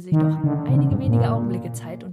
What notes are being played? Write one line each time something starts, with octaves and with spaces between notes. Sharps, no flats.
D#3
D3
C3
D3
G2
A#2